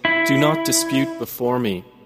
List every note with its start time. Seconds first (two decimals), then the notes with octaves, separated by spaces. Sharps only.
0.05 E4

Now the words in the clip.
Do not dispute before me,